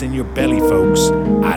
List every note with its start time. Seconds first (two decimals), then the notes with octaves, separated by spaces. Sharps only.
0.39 B3 D#4 B4
0.61 A#4
0.83 D#3 G3 A3
1.25 G#3 A#3 G#4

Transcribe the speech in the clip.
in your belly, folks. I